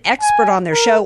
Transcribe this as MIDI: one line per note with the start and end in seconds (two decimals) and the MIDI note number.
0.21 0.53 80
0.71 0.98 70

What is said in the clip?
expert on their show